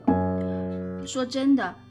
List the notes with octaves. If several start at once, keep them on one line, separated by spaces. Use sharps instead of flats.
F#2 G#5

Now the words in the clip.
说真的，